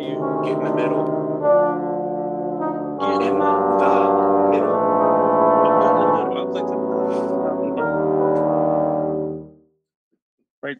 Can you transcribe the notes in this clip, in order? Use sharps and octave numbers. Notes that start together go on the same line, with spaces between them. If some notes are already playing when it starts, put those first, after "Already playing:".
Already playing: D2 C3 D#3
C#4
D4
D2 D3 F3 D4
D#4
G2 D3 F#3 A#3 C#4
D4
C#4
A#1 G#2 E3 A3 D4
D#4
E4
F4
A1 A2 F#3 B3 F#4
G#4
A4
D#2 D3 G3 A#4
B4